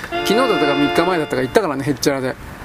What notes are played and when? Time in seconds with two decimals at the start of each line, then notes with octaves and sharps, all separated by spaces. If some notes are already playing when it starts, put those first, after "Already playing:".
0.12 D3 F4 F5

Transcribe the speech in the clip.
昨日だったか3日前だったか言ったからね、へっちゃらで。